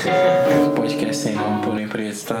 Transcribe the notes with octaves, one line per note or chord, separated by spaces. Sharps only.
C#3 F#3 B3 F5
D3 D#3
G#2 D#4 F#4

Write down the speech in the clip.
podcast sem nome, porém preto, tá?